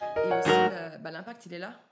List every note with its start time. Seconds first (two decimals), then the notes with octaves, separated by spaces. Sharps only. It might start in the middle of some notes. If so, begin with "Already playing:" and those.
Already playing: D#5 G#5
0.16 A#4 D#5
0.31 C#5 F#5
0.45 G#2 F#3 D#4 F#4 A#4